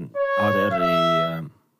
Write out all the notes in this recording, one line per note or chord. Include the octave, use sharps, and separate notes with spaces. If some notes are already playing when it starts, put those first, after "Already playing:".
C#5
E5